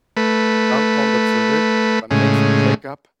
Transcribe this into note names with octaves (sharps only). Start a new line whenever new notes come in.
A3 B4
A2 C#3 G#3